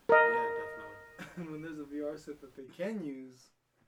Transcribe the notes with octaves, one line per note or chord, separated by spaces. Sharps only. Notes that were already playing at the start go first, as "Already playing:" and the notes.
A#4 D#5